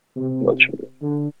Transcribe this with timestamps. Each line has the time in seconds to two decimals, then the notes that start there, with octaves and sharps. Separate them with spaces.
0.16 C3
1.02 D3